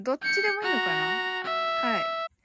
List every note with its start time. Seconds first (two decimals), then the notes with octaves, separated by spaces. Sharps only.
0.22 G6 C#7
0.62 F#4 A#5
1.44 E5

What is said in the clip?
どっちでもいいのかな？はい。